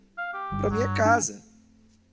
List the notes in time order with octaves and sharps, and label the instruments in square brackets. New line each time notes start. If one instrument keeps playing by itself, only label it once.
[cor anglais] F5
G4
[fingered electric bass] G1 G3
[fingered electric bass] G2 [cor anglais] F#3
[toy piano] D4